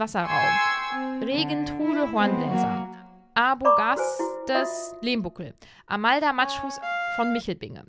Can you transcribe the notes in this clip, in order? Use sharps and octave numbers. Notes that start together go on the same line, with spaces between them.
G5 G#5 C6 C#6 E6 G#6
C4
D3
E4
G#3 B3 C4
F#3 A#3 F#4
D5 A#5 B5 C#6 D6
F#4 B4 C5 G#5
E4 F#4
F4 F#4 D#5 E5 D#6
C#4
F5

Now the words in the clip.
Wasserau, Regentrude Hornbläser, Abogastes Lehmbuckel, Amalda Matschfuß von Michelbinge,